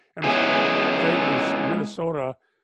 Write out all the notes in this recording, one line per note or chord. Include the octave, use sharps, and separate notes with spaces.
G#3 B3 C#4 E4 G#4